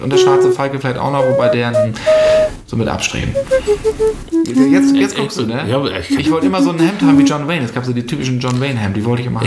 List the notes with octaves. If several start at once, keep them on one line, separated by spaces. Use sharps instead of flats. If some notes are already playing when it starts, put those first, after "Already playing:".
F#4
C5
C#5
D#5
D#5
D#5
C#5
C5
G#4
A4
A4
E4
C4
C#4
C#4
D#4
C#4
C#4
E4
C#4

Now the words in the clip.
Und der schwarze Falke vielleicht auch noch, wobei der hm, so mit abstreben. Jetzt, jetzt guckst du, ne? Ja, ich ich wollte immer so ein Hemd haben wie John Wayne. Es gab so die typischen John Wayne-Hemd, die wollte ich immer haben.